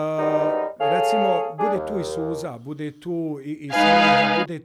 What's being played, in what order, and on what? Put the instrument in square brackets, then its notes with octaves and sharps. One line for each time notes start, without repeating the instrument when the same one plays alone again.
[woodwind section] F#2 E3 G3 G#3 B3 D#4
G#4 A4 C#5 F5
D4 G#4
D#2
[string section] G#3 D#4 B4 F5 G#5